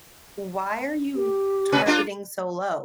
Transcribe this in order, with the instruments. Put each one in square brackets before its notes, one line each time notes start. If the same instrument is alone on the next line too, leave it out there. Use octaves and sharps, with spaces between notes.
[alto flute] G4
[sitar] C3 C#4 B4
A#3 D4 F4